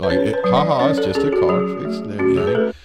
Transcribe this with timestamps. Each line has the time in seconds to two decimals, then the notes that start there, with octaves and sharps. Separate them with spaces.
0.03 B4
0.10 C#4 C#5
0.34 B4
0.44 F#3
0.57 D5
0.79 C#4 C#5
0.98 A4
1.15 C#4 G#4
1.33 F#4
1.49 F#3 G#4
1.85 A3
2.19 C#4 F#4
2.37 G#4
2.47 B4
2.55 A3 A4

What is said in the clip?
Like, it, ha ha, it's just a car. Fix the damn Yeah. thing.